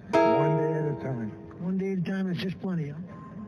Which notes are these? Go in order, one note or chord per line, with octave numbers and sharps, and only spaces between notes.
E4 G#4 A#4